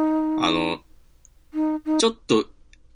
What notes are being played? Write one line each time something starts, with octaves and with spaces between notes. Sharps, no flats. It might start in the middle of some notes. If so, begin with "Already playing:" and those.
Already playing: D#4
D#4
D#4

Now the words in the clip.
あの、ちょっと